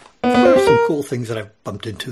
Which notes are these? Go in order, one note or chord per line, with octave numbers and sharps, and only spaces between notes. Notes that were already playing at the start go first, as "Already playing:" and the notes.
B3
B3
C4
G4
A#4